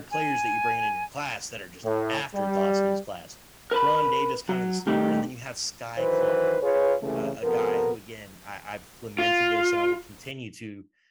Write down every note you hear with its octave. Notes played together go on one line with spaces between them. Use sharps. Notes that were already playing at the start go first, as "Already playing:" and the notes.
G#5
A2
G3
A#4 B4 A5 B5
F#3
D#3 G3 A3 D#4 G4
D#3 E3 F#3 B4 C5
F4 G#4 B4 C#5
C2 C#3 E3 A3
C3 F3 B3 A4 A#4
F4